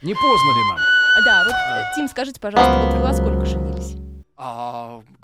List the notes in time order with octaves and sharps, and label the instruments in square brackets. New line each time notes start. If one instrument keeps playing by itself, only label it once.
[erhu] C6
F#6
F#5
[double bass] C#2 F#3 [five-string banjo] F3 A#3 B3